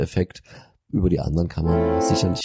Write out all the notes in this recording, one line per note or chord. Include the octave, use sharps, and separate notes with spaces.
A3 C4 C#4 E4 F4 A4